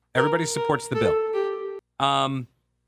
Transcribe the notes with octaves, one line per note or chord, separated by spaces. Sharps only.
A#4
A#4
A4
G4